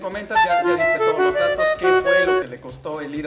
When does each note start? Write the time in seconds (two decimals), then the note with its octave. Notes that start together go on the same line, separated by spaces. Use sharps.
0.35 A5
0.49 F5
0.63 F4
0.78 E5
0.99 A4
1.17 F#4
1.34 D5
1.58 D#5
1.83 F#4
2.05 C#5
2.26 F#4